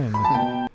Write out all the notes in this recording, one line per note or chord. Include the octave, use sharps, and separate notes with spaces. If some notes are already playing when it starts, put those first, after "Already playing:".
B5
A5
B2 G5